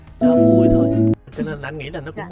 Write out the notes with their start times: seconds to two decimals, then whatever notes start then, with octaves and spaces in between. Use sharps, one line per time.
0.21 B3 E5
0.36 A2
0.51 F#3
0.65 E4
0.79 C#4
0.93 A2